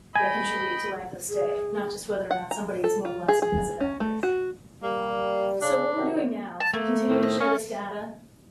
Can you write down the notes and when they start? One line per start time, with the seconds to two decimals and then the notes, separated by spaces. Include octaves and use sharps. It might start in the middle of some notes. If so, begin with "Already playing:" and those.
0.16 D#5 G5 G#5 B5
1.29 G#4
2.31 F#5
2.51 A#5
2.84 A4
3.05 F4
3.28 G#4
3.42 G#4
3.80 C#4
4.00 A3
4.23 F#4
4.83 G3 A#3
5.62 C#3 D4
5.96 C3 D#3 F#3
6.60 A5
6.73 A3 A#3
7.08 A2 D#3 C5
7.23 D#5
7.41 C#4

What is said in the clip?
that contribute to length of stay, not just whether or not somebody is mobilized and has a back brace. So what we're doing now is we continue to share this data